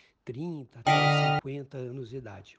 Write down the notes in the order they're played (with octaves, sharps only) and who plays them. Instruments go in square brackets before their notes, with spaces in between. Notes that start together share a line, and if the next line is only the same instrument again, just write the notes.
[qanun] D3 A#4 D6 [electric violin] D#5 F6 [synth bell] G5 B6